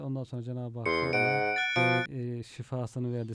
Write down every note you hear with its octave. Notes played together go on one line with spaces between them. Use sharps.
E2 C6 C#7
G#2 F#5 D7
F#6 A6
B2 F3 D7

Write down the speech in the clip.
Ondan sonra Cenab-ı Hak diyor ona e, şifasını verdi.